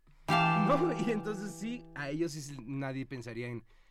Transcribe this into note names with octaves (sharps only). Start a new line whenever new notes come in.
E3 G4 F5 A5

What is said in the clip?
No, y entonces sí, a ellos nadie pensaría en,